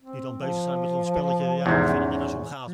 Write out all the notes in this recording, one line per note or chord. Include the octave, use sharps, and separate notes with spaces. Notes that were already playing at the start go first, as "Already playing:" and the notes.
C4
F3
E2 G#2 C3
C#4